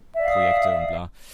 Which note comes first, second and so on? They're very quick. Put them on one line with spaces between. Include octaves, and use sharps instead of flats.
E5 D5 F5 D#6